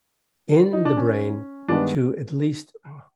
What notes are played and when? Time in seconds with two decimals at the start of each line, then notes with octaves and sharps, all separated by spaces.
0.73 D#4
0.85 D4
0.97 C#4
1.68 G2 D#3 G#3 B3 D4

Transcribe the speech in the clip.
in the brain to at least